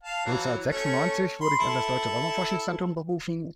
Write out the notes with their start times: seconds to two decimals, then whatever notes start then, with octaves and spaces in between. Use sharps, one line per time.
0.03 F5 A5
0.25 E3 F#3
0.71 A3 C#4
1.41 B5 C6
1.59 E4 A4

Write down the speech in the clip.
1996 wurde ich an das Deutsche Rheumaforschungszentrum berufen.